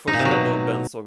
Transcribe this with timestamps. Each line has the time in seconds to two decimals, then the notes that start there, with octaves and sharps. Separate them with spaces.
0.07 D#4
0.13 A#2
0.19 C3
0.25 F#3
0.31 B2